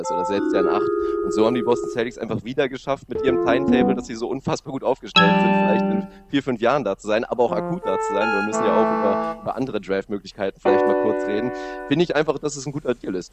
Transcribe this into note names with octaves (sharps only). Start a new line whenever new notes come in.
C5 A5 E6
C#4 D#4 F4 F#4
E4 F4 G4 G#4 D#6
A4
F4
C#4
B3
G3
F3 G3 D4 A5 E6 G#6
F3
A4
G#5 F6
E3 A3
D4 F#4 B4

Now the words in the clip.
ist oder selbst der an acht. Und so haben die Boston Celtics einfach wieder geschafft mit ihrem Timetable, dass sie so unfassbar gut aufgestellt sind, vielleicht in vier, fünf Jahren da zu sein, aber auch akut da zu sein. Wir müssen ja auch über, über andere Draft-Möglichkeiten vielleicht mal kurz reden. Finde ich einfach, dass es ein guter Deal ist.